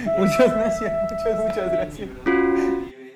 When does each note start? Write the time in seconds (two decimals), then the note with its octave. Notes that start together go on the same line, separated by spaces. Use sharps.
0.06 E5
2.26 C#4 F4 F#4